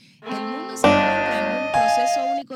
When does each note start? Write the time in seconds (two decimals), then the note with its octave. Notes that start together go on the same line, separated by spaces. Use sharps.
0.22 A3 C4
0.84 G1 D4 D#5
1.74 F5 G#5